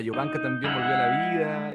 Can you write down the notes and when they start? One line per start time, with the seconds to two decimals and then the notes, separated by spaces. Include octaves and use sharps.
0.14 D#4
0.64 G#3 E4 F5 F#5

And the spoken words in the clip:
Yovanka también volvió a la vida